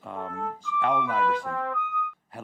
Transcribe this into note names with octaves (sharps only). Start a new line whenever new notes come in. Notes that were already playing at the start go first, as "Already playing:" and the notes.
A4
D6
B4
C4
D#6